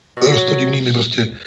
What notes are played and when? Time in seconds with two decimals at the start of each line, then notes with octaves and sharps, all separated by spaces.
0.17 B2
0.24 A#2
0.31 F#3